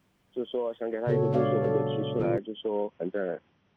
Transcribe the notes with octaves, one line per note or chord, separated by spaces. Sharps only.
A#2 C#3 B3 F#4 A4 C#5
G3 G#3 D4 C#5 D5 F5
F#3 F#4 A4
B2 E3 G3 B3 C4 F4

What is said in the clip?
就说想给他一个归宿，我就提出来，就说反正，